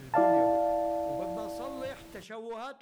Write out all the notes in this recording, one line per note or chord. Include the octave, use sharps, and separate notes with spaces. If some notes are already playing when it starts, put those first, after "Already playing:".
E4 D5 F5 A5